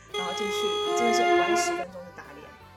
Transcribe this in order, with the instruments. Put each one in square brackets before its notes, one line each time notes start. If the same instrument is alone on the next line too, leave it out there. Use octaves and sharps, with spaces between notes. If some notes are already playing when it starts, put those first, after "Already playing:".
[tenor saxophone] G#4
[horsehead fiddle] F4 F5